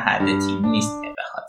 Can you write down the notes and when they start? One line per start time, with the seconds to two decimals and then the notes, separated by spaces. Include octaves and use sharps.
0.20 G2
0.64 D4